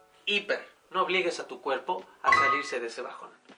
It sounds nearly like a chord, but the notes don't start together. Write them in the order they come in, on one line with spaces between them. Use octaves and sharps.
C#6 B6 D#6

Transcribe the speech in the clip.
hiper. No obligues a tu cuerpo a salirse de ese bajón.